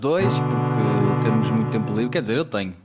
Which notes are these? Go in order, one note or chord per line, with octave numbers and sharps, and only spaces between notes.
B2 D3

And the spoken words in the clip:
dois, porque temos muito tempo livre. Quer dizer, eu tenho,